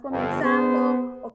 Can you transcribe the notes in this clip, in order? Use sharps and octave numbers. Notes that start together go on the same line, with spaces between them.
G1 F2
B3 G#4 C5